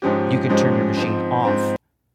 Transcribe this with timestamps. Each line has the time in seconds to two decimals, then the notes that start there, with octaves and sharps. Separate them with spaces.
0.02 G#2 F3 G#3 C#4 G4
0.49 G#2 F3 G#3 C#4 G4
0.97 G#2 F3 C4
1.45 G#2 F3 C4